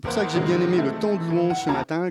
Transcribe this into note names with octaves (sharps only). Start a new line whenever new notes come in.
E2 A#3 C5 F#6
C3 D#3 E3 F#3 G#3
A3 C4
E3
F#5
D#2 C#3 F#4 A5 A#5 G#6